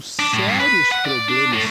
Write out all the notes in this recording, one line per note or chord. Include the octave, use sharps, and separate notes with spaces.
D4
A2
G2
B4
F#5
D5
D4
A2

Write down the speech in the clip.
sérios problemas